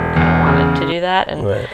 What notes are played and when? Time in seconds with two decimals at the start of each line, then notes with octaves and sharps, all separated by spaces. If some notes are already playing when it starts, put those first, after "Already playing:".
Already playing: E1
0.16 E2
0.46 C#3